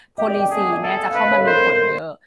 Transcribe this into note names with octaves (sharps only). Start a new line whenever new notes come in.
G4 D#5
D5
G5
G#4 A5
F#5
E5
A4
F5
B4 E5
D#5
C#5
A4
A#4 C5
A#4
A#4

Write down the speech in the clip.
policy เนี่ยจะเข้ามามีผลเยอะ